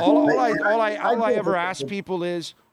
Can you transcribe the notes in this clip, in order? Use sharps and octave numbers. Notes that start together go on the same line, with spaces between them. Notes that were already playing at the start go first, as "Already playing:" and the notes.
D4 D#4 F4 D#5 E5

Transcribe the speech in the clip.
all. All, all I, all I, all I ever ask people is,